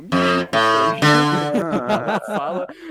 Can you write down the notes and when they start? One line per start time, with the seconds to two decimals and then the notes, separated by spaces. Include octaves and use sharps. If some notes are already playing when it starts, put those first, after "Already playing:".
0.12 F2
0.53 A2
1.02 D3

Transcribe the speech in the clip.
me senti constrangido na sala,